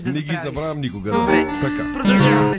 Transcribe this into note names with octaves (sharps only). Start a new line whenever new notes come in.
A#3
D#2
D4
C#2 G3
G#2 C#3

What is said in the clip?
да Не ги забравям никога, да. Добре. Така. Продължаваме